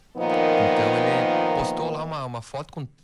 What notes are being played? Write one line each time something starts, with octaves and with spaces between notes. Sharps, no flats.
A#2 D#3 F3 A#3 B3 D#4